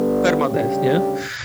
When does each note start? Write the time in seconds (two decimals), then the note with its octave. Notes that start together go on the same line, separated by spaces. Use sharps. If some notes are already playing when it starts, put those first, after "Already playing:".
Already playing: D3 G3 B3
0.45 D2 C#3 G3 D4 G4